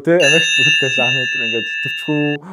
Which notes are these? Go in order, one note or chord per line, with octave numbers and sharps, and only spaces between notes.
G#6 A6 E7 F7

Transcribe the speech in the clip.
те Америкт хүлтээс анхны өдөр ингээд хитвчгүй